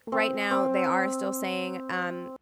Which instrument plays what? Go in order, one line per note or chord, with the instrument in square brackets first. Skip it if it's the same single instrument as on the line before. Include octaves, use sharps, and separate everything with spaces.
[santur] C4
C4